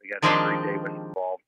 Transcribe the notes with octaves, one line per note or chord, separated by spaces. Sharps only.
D#3 F3 G#3 C4 D4 G4